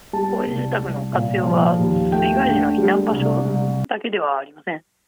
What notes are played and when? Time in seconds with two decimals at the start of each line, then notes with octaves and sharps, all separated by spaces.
0.13 G3 A5
0.46 C2
0.79 C2
1.13 A#2
1.46 F3
1.79 D#2
2.12 A3 G5
2.45 D3
2.78 G3
3.11 C2
3.45 C2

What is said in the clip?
公営住宅の活用は水害時の避難場所だけではありません。